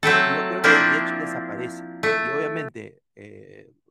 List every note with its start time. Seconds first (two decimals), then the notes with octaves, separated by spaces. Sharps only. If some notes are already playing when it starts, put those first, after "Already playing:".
0.03 F#3 A3 C4 A4
0.64 F3 A#3 C4 D4 E4
2.03 A3